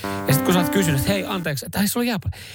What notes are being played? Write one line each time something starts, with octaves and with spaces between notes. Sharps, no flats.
G2
C4
D4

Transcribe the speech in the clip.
Ja sitten kun sä oot kysynyt, että hei anteeksi, että hei, sulla on jääpala.